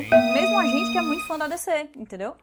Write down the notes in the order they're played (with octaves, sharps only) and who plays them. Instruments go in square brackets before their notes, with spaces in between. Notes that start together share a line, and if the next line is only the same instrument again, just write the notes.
[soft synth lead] A#3 [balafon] B3 [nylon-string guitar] E5 [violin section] D#6